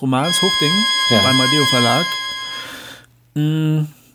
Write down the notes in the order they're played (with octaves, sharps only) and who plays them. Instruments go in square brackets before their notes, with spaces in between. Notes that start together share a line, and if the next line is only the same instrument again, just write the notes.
[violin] C6 G#6